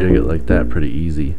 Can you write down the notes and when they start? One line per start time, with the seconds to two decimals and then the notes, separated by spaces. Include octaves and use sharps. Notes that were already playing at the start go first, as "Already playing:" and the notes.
Already playing: F3
0.10 A#1
0.50 A#1